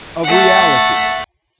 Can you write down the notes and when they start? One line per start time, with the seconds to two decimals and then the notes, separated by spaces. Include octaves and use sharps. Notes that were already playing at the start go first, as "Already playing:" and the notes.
0.24 A3 F#5